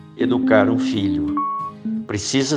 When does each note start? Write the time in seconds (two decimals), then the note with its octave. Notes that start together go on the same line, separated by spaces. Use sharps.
0.21 C4
0.43 C4
0.98 D4
1.37 C#6
1.85 A3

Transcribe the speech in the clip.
educar um filho. Precisa